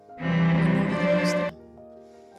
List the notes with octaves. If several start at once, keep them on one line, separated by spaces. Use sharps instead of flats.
D#2 C3 E3 F#3 G3 C4
F3 F#3 D4 C5 D5